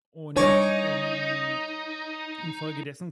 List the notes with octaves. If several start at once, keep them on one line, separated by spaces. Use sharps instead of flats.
G3 D4 D#4 C#5 G#5 C#6 D6